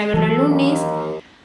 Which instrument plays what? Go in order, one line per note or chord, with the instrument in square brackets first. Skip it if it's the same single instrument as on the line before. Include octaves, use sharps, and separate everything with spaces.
[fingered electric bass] E3 F#3 [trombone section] A4
[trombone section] D#2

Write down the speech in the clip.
a verlo el lunes.